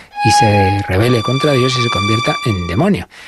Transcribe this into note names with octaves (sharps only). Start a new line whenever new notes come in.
G#5
D6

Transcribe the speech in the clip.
y se rebele contra Dios y se convierta en demonio.